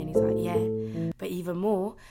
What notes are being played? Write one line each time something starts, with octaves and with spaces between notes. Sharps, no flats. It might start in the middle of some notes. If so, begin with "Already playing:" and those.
Already playing: B1
A2 A4 C5
A2 A4
E3